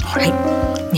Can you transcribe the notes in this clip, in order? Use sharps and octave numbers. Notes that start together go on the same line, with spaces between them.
C4 C#4
D#4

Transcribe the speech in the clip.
ははいい。